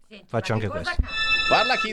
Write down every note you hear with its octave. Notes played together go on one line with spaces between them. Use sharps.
E6 A6